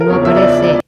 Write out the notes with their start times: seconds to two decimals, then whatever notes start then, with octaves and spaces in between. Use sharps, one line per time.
0.01 A#4
0.10 E2 C#3 F3 C#5
0.25 E5
0.37 D5
0.64 D5